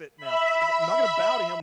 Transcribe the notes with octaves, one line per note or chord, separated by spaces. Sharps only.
E5 B5